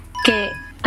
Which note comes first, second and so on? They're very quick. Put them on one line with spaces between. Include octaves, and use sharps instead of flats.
B5 A6 G#6 D#7